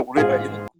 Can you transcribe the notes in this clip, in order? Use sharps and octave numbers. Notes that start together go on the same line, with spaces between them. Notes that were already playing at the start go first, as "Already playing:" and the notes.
G#2 F4 G#4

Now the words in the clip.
오래 가야겠다